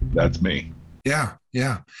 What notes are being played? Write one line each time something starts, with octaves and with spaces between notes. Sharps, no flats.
C3
C3
E2